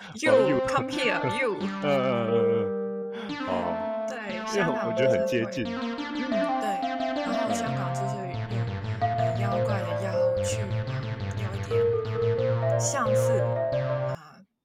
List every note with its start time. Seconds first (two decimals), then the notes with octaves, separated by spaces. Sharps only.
0.26 C4 C5
0.93 D4
1.61 G3
2.28 A#4
3.29 D4
3.40 C4
3.51 A#3
3.62 A3
4.29 A3
4.97 C5
5.65 A#3
5.77 C4
5.82 A#3
5.98 D4
6.15 D4
6.32 C4 E5
6.41 D4
6.49 C4 G5
6.65 G5
6.82 C4 F5
6.99 C4 E5
7.16 D4 D5
7.26 A#3
7.32 C4 E5
7.50 A#3 F5
7.67 C3
8.34 A2
8.51 A#2
8.67 G2
8.84 A2
9.01 A2 F5
9.18 A#2 E5
9.36 A#2
9.52 A#2 C5
9.69 A2 D5
9.91 D5
10.13 C5
10.37 G2
10.52 A2
10.70 A2
10.87 C3
11.03 A2
11.20 G2
11.37 A2
11.54 G2
11.70 A2 A#4
11.93 A4
12.05 A2
12.15 A#4
12.22 A2
12.37 A#2 C5
12.62 E5
12.72 D5
13.05 A#2 C5
13.22 C5
13.39 D5
13.56 E5
13.72 C3 D5
13.90 D5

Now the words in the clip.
you you come here you，呃呃呃 呃，好好，对，香港我觉得很接近，嗯，对。然后香嗯港就是用呃妖怪的妖去啊、有一点啊、像是啊、